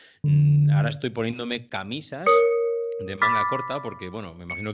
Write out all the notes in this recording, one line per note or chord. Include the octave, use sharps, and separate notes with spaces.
D3
A#4 C#5 D#6 C#7
B5 D6 F6 A6 B6
C#7